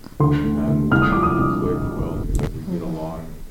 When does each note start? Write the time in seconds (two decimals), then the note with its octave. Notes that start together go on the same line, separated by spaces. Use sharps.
0.20 D2 C6
0.44 A3
0.68 D2
0.91 C2 F6
1.02 D#6
1.12 F3 D6
1.23 D#6
1.39 C2